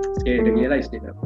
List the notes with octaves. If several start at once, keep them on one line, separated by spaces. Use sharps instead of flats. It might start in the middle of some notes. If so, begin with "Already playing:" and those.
Already playing: G4
A3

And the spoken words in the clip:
ස්කේට කියලා ස්ට